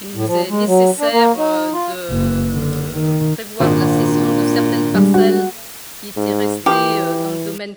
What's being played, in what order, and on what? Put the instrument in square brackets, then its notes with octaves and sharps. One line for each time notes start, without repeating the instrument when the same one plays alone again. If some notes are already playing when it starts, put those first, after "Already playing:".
[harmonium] A2
F3
G#3
F#3
D4
A#3
D#4
F4
[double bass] F#1
D3
D#3
[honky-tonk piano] G#1 [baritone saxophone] A#2 [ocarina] D4
[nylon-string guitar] G3 G#3
[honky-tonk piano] F#4
[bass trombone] G#2
[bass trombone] E3 [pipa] F3 G4